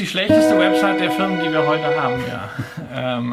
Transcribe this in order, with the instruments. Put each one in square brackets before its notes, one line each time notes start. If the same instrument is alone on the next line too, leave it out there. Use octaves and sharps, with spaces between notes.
[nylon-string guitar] D#4 [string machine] B4 F#5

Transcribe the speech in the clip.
die schlechteste Website der Firmen, die wir heute haben. Ja. ähm,